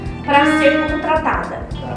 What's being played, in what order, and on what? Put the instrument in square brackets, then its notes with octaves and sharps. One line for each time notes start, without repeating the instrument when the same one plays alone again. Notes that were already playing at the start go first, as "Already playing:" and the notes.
[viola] D#4